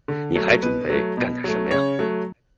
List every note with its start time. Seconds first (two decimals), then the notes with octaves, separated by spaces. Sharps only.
0.08 D3
0.35 F#3 A3
0.62 B2 B4
0.90 F#3 A3
1.17 B2
1.44 F#3 A3
1.71 C#3 C#5
1.99 F#3 A3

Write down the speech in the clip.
你还准备干点什么呀？